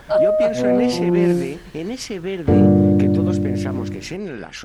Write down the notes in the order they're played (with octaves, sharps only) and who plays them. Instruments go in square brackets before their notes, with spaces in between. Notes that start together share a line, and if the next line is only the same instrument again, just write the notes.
[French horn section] D#5
B2
F3
[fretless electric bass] G2 A#2 D3